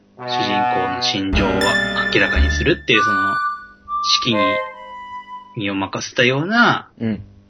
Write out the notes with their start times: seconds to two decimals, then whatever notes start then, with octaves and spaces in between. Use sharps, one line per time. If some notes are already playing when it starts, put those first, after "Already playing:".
0.19 B2
1.33 B1 A#2 G3 A3 C4
1.61 A6
2.35 D2 D4
2.94 D6 F#6
3.87 D6
4.32 C5 D#5 A5 C6
4.74 B5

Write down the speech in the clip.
主人公の心情を明らかにするっていうその、式に身を任せたようなうん。